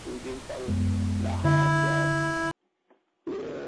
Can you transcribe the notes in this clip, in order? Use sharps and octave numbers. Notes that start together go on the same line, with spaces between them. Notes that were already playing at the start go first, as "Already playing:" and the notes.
F#2 G#3 B3
D3 E4